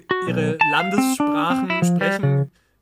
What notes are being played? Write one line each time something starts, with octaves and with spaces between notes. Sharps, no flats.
F#4
B1
A5
F5
C4
D4
C4
E4
F3
G3
C#3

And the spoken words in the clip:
ihre Landessprachen sprechen.